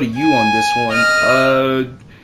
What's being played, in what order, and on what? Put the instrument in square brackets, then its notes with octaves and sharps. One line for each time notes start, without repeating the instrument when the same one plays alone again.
[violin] G#5
D#5 F6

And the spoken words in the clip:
to you on this one. Uh,